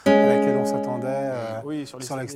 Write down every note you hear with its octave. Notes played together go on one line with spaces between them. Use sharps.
G#3 C#4